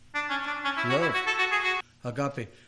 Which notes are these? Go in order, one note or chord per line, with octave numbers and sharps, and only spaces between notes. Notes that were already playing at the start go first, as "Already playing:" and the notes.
D4
C#4
D4
C#4
E4
F#4
E4
F#4
A4
F#4
G#4
F#4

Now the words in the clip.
love, agape.